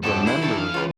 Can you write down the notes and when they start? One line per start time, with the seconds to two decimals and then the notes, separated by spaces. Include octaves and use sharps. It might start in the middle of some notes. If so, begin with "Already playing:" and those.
0.03 B1 F2 F#3 A3 D4 G4 A4
0.26 E4 C5
0.42 B1 D#3 E3 D4 A4
0.58 F5
0.74 C#2 F4 B4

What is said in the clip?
remember